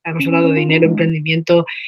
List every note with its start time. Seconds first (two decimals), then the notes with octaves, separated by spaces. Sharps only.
0.20 C#4
0.31 C#4
0.44 C#4
0.57 F4
0.69 D#4
0.85 G#3